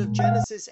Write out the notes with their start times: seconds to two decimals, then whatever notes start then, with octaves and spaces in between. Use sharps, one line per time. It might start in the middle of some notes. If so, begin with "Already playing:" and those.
Already playing: A#2 G#3
0.19 F#5
0.24 F5